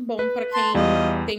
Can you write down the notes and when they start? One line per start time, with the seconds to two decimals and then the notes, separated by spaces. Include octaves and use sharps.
0.19 B4
0.54 A5 C6
0.74 E2 G3 F4 D#5